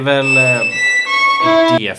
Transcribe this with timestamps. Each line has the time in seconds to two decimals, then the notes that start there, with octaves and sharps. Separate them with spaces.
0.23 E7
0.73 B6
1.07 C#6
1.42 E4